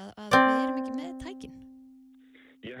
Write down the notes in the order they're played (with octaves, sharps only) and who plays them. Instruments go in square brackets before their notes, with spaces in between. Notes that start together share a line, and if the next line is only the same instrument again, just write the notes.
[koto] C4 D5